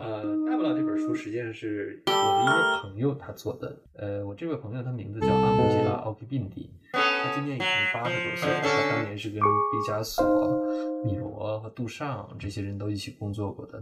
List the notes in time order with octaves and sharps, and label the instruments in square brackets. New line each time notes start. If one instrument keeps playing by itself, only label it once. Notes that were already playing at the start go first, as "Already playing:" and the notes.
[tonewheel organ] D#4
[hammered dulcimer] G3 A4 [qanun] G4 [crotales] G7
[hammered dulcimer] A3 A#4 [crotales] F6
[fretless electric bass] C2 [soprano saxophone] A4
[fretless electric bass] G#2 B2
[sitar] B3 C#4 A4
F#3
F3
F2 D3 F3
D3 C#4 A4
[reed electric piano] G#4 C#6 D6
D#4 C5 F5